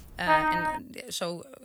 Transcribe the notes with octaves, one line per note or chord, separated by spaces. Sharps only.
D#4